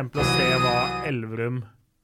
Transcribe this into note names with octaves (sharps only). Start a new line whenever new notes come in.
C2 E3 F#3 D#6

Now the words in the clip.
å se hva Elverum